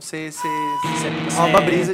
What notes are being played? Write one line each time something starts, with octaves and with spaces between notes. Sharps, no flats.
B5
D#3 E3 A#3
F#5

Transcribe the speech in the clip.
você, você Cê- rouba a cê- brisa